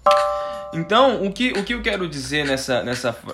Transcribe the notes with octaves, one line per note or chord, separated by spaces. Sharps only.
D5 G5 C6 D6 E6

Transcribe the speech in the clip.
Então, o que, o que eu quero dizer nessa, nessa,